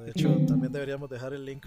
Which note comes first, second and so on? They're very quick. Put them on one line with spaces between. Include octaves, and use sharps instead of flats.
F#3 D#3 D3 C4 B3